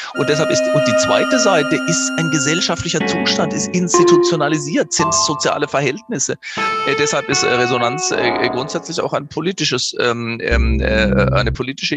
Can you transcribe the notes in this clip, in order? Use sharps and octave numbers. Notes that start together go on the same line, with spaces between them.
C4 D#5 F6
G2 B2 A3 C#4 F#4
F4
E5 A5 C6 D6
A4 E6 A6 D#7
F#4
B1 F#2 G#3
C2